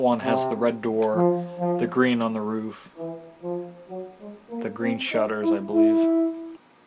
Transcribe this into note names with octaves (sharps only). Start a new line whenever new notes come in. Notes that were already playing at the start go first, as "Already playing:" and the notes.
C3
F3
F3
E3
F3
F#3
G#3
A#3
C4
D#4
E4
E4